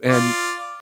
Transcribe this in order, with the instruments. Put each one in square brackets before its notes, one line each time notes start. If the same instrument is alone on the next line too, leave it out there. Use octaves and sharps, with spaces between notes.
[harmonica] F4 D5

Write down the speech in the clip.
And